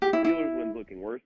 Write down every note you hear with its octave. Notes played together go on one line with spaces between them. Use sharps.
G4
E4
E4